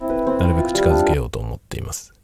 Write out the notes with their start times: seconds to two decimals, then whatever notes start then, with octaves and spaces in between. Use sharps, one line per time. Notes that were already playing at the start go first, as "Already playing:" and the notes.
Already playing: C4 E4
0.10 B4
0.27 C4
0.42 C4
0.58 F4
0.75 G3
0.90 D4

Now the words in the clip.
なるべく近づけようと思っています。